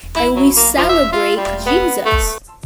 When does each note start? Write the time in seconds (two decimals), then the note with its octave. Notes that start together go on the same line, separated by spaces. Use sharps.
0.16 E4
0.36 F#3
0.56 A#3
0.77 F3
0.89 E5
1.12 F4
1.37 G3
1.66 B3
2.05 A3